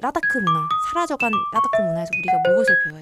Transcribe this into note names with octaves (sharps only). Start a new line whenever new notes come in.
G#6
D6
D#6
E7
D6
C#6
E5
D#7
F#5
C5
G#6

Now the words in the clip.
라다크 문화 사라져간 라다크 문화에서 우리가 무엇을 배워야